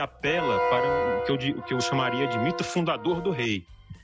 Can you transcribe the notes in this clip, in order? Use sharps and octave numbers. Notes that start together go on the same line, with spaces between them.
D#4 F#4 B4 F5
F4 B4 F5
D#4 A#4 F5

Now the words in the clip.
apela para um, o, que eu, o que eu chamaria de mito fundador do rei.